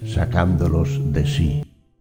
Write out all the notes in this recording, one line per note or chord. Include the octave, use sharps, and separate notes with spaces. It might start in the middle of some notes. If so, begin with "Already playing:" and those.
A2
A#2
B2
C3
C#3
C#3
D3
C#3
D3